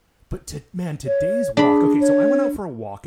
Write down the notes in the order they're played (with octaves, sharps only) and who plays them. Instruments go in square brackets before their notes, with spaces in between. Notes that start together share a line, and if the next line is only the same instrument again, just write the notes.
[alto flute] C#5
[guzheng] D4 B5 [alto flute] G#4
[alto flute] C#5